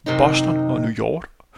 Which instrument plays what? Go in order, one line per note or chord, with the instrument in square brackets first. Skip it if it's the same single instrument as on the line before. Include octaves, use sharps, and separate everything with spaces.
[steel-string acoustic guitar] F#2 C3 D#3 C4 D#4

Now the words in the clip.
Boston og New York,